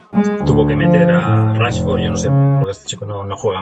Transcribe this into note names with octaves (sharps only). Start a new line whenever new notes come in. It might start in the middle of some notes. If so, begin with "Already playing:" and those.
G#3
D2
F3
A2
F1
C#3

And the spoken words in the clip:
tuvo que meter a Rashford, yo no sé por qué este chico no, no juega